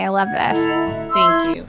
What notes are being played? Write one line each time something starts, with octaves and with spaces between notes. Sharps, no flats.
F#5 G#6
E4 A4 D#5 A#5
E5
E5 C6 E6
E4 G#6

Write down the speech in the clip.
I love this. Thank you.